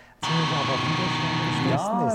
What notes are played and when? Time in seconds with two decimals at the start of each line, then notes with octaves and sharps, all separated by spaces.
0.23 B2 D#3